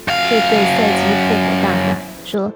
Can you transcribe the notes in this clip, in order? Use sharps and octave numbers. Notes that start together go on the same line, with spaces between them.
F#2 F5